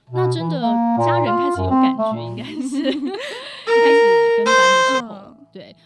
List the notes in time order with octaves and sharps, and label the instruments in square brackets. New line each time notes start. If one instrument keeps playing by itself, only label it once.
[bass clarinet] B2
E3
A#3
A#2
F4
F#2
C4
A3
A#2
[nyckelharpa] A#4
C5